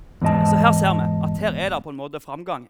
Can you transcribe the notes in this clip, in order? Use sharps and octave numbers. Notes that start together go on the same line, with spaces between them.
E2 G#2 D#5 A5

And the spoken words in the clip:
Så her ser vi at her er det på en måte framgang.